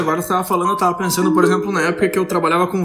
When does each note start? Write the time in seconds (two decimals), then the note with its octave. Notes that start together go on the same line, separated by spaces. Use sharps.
0.08 D#5
0.65 C6
1.03 B5
1.22 D#4
1.43 G#4
1.77 B4
2.01 D#5
2.30 D5